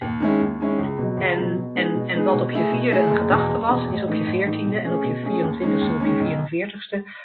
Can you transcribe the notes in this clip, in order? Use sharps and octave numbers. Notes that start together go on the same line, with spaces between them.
D#2
D#3 G#3 C#4 E4
D#2
D#3 G#3 C#4 E4
C#2
B2 F#3
C#2
B2 F#3
B2
G#3 B3 D#4 G#4
B2
G#3 B3 D#4 G#4
B2
A3 E4 G#4
B2
A3 E4 G#4
F#1
E2 B2
F#1
E2 B2
A1
A2 E3 A3 D#4
A1
A2 E3 A3 D#4
B2
A3 C#4 G#4
B2
A3 C#4 G#4
D#2
D#3 G#3 C#4
D#2
D#3 G#3 C#4
B1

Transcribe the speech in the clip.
in. En, en, en wat op je vierde een gedachte was, is op je veertiende en op je 24ste en op je 44ste